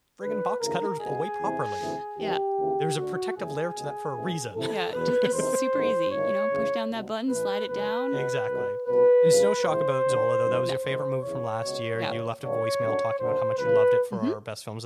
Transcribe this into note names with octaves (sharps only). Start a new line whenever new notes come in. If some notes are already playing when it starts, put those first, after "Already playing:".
D2 D3 B4
D2 C#3 E3 A#4
C2 B2 G#4
E2 C3 E3
D2 C3 E3
E2 C3 D#3 G4
D#2 C#3 E3
D2 D3 F#4
F#1 E2 C3 E3 G#4
C#2 B2
A1 G#2 E3
C2 C3 E3 A4
E2 B2 B4
E2 C3 D#3 C5
A1 G#2 D#3
G1 G2 D#3 C#5
F#1 E2 C#3 E3
C2 B2
A1 A2 E3 B4
F#1 F#2 C#3 B4
C#2 B2
C2 B2
C2 B2 B4
G1 F#2 C#3
A#1 G#2 E3 C5
D#2 D3
G1 F#2 C#3 E3
A#1 G#2 D#3 C5
E2 C#3 E3 C#5
C#2 B2
G1 G2 D3
G#1 G2 D3 C#5
G1 F#2 D3
F#1 F#2 D3 C5
C#2 C#3 E3 B4